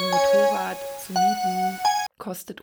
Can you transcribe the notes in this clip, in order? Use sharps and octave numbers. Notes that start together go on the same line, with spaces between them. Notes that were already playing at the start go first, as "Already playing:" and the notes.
Already playing: C#5
G#5
F#5
G#5